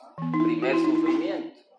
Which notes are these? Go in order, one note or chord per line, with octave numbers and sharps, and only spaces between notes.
E3 B3
D#4
E4
F#4
E4
D#4
E4
E4